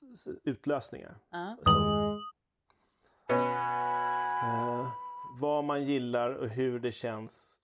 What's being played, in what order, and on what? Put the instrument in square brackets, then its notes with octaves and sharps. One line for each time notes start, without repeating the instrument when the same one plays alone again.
[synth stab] E2 G2 D#3 [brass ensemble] G#3 [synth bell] D#6 F#7
[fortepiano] B2 B3 C#4 [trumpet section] F#4 G#5 [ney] B5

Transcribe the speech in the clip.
utlösningar. Ja. Som, eh, vad man gillar och hur det känns.